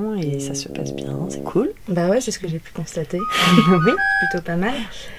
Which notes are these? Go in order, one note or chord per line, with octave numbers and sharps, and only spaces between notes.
C#3
C#2
D#6
C#6
F#6
G5 G#6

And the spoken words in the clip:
et ça se passe bien, c'est cool. Bah ouais, c'est ce que j'ai pu constater. oui. C'est plutôt pas mal.